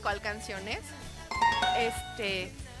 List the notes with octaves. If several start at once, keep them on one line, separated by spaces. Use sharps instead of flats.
C6
A#5
C#5
F#5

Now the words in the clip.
¿Cuál canción es? Este...